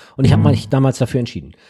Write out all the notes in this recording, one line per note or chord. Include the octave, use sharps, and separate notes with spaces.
G#2 E3 A3 A#3